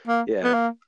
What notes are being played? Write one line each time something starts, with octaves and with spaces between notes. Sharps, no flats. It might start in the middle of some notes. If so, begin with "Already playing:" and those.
A#3
B3
A#3